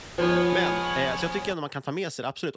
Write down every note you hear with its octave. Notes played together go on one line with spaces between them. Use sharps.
F3 G#3 B3 C#5